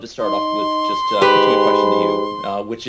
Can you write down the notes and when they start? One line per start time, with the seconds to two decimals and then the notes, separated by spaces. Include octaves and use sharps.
0.22 D#4 C6
1.22 G#2 G4 B4